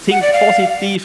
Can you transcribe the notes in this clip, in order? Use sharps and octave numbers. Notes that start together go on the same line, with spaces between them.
F#5
D5
F5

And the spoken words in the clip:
think positiv,